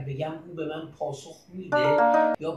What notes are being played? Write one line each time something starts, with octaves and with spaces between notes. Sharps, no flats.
D4
A#4
A#3
D#4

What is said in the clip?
بگم او به من پاسخ میده یا